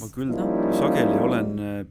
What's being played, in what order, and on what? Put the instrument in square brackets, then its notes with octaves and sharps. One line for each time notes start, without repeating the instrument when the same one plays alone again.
[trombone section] F3 G3 A#3 C#4 D#4 E4